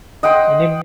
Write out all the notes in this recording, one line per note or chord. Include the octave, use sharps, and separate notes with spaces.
D#5 F#5 G5 C6